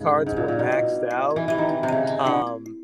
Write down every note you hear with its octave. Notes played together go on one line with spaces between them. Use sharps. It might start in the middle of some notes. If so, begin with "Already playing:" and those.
Already playing: G#2 C#3
G#2
A#2
A#2
B2
E3
E3
D#3
C3
C#3
D3